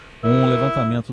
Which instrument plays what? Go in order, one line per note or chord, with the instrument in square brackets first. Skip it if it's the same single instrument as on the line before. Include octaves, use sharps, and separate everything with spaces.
[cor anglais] E4 [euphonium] A#4